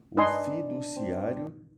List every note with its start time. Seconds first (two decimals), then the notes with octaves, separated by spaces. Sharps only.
0.17 D4 D#4 B4 D#5 G#5 C6
0.96 C4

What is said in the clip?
o fiduciário,